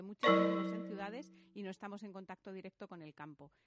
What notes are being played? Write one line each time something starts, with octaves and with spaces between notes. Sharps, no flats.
F#3 E4 A#4 C5 D5 C#6